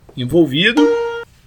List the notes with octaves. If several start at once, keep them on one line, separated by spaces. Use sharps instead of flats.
A#4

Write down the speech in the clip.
envolvido.